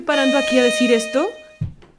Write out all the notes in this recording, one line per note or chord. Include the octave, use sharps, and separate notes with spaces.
D#5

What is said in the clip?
parando aquí a decir esto,